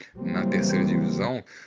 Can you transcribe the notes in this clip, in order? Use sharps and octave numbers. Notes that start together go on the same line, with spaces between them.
C#3 E3 F#3 G3 A#3 C4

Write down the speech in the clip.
na terceira divisão